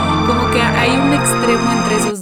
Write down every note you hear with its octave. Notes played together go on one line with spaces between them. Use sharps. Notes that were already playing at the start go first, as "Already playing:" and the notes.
Already playing: F2 D#3 A3 D6
D6
C3 F3 A#3 D#6